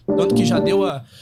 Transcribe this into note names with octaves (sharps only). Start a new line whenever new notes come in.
G3 D4
A#2
G3 D4